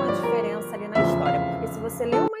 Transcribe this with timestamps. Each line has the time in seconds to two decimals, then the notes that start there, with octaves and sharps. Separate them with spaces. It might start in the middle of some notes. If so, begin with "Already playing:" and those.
Already playing: G1 G2 F3 C#5
0.08 D5
0.23 A#4
0.95 F1 E2 C#3 F3 E5
1.25 F5
2.12 D3 F3 A4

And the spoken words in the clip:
a diferença ali na história, porque se você lê uma